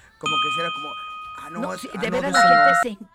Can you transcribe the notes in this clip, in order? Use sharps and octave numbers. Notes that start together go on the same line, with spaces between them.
D#6 D#7 G7
F5 E6 F#6 A#6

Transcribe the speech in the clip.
como que si era como, ah, no, No, sí, ah, de no, veras la gente no. se